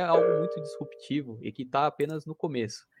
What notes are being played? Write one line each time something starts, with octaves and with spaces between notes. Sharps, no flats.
G#4 A#4 C5 D5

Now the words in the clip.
algo muito disruptivo e que está apenas no começo.